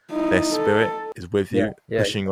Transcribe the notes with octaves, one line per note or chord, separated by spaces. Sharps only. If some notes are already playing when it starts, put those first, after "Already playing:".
D#4 E4
A4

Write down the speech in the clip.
their spirit is with you yeah, pushing yeah.